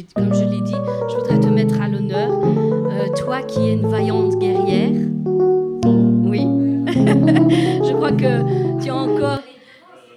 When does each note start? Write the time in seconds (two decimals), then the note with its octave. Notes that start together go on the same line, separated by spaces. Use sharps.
0.16 A#2 G3 A#3 D#5
0.31 D5
0.73 C#5
0.88 B4
1.02 A#4
1.15 B4
1.30 C3 D#3 G#3 A#4
1.44 A4
2.14 G#4
2.29 G4
2.43 D3 F3 A3 G#4
2.56 A4
2.72 B4
2.85 B4
2.99 B4
3.13 C#5
3.28 C#5
3.56 A2 E3 A3 C5
3.84 A4
3.98 G4
4.12 F#4
4.41 F#4
4.55 G4
4.69 D#3 G3 A#3
5.26 F#4
5.40 F#4
5.83 A#2 G3 A#3 F4
6.38 C#4
6.95 C3 E3 G#3 C4
7.10 C#4
7.23 D#4
7.38 E4
7.53 F4
7.66 F#4
7.80 G#4
7.94 A4
8.09 C3 D#3 G#3 G#4
8.23 G4
8.37 G4
8.51 F#4
8.65 E4
8.94 D#4
9.07 G#4
9.22 A#2